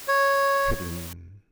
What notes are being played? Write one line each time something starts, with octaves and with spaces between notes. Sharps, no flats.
C#5